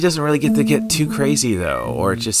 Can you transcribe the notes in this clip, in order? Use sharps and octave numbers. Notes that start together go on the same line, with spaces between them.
A#4
A3
D#3
A3
C#7
A#6
A#2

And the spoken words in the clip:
doesn't really get to get too crazy though, or it just